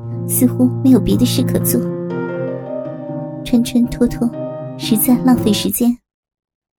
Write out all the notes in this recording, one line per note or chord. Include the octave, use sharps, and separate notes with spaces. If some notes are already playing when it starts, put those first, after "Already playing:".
Already playing: A#2
F3
A#2
A#2
F3
A#2
F3
F3
F3
C3 A#4
C5
C3
D5
C3
D#5
D#3 D5
D#3
C3
D#3
D#3
D#3
C3 D#5
C3
D#3
F3
A2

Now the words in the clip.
似乎没有别的事可做，穿穿脱脱实在浪费时间。